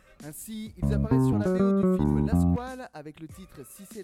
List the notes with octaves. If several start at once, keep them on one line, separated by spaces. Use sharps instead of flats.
C#2
C3
G#2
F#3
G3
F#3
D2
F2